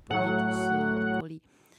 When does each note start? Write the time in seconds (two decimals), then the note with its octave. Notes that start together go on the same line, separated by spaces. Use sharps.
0.10 A2 F#3 F#5